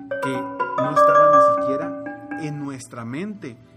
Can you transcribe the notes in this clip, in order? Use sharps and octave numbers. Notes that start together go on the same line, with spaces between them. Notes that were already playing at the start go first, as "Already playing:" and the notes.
Already playing: C#4
C#5
B4 B5
C#4
F#4 B4 B5
D#5 D#6
C#4
D5 D6
B4
D5 D6
C#4 D5 D6
C#4
C#4
D4
D4